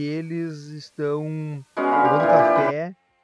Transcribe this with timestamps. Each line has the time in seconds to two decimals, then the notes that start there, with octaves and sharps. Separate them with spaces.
1.77 G#3 B3 C#4 F#4
1.92 D3 B4 F5
2.05 G4 F5
2.20 A#2 E3
2.39 G4 B4
2.56 C3 B4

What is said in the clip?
eles estão tomando café